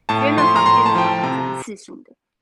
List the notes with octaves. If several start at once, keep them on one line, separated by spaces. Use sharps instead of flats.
A2 A5
F3 C6
A#5
A2 C6
A5
F3 G5
A5
C3 A#5